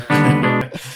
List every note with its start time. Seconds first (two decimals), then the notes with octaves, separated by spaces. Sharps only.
0.10 D#2 D3 G3 B3 D4
0.43 B2 G#3 D4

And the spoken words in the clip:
yeah.